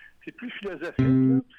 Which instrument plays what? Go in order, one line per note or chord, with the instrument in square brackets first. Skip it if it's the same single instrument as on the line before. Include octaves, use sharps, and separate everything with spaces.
[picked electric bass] C3